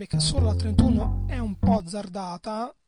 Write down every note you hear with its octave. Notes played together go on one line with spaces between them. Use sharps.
D#3
F2
D2 G2 A3 B3
F#1
G2 G3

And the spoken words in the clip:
back solo alla 31 è un po' azzardata,